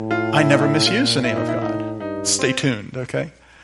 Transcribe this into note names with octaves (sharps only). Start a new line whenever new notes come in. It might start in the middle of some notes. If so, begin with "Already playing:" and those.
Already playing: A2
F4
E4
D#4
E4
A#2 F4
A#2 E4
D#4
E4
A2 D#4
G2 D#4
C4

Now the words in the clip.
I never misuse the name of God. Stay tuned, okay?